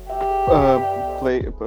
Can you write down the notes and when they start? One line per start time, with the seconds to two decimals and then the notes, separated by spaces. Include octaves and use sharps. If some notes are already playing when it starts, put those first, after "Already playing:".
0.10 G4 E5
0.46 E5
0.74 E5
0.83 D5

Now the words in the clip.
Uh, play,